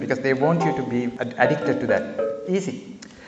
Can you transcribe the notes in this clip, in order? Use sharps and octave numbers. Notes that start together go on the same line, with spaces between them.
C5
G4 B4 G5 A5
A#4 C5 D5 E5 A5
D4 B4
C5 D6
A4 A#4 C#5